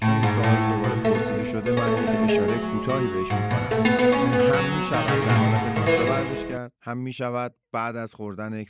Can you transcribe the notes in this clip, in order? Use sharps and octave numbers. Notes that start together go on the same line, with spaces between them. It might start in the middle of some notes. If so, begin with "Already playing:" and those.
A2
G#2
A2
B2
A3
B3
B3
C#4
A3
B3
A3
G#3
F#3
F#3
G#2
B2
A3
B3
B3
C#4
B3
F#3
D#3
C#3
A2
B2
A2
G#2
D#3
E3
F#3
G#3